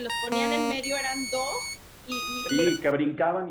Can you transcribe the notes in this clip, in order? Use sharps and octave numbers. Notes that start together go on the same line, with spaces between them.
A#5
A#3
C#7
D#6
F#6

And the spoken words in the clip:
los ponían en medio, eran dos, y, y Sí, que brincaban